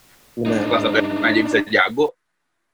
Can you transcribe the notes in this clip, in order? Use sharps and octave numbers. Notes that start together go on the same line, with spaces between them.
D4 D#4